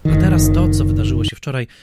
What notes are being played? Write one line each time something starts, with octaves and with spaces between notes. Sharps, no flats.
F#1 D#3